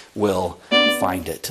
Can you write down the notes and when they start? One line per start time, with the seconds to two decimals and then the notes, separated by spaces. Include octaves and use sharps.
0.71 B3 D4 D5
0.86 B3
1.01 C#4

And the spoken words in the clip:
will find it.